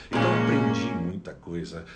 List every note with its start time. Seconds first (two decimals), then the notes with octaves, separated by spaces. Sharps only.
0.13 A#2 G#3 A#3 C#4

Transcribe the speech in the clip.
Então aprendi muita coisa.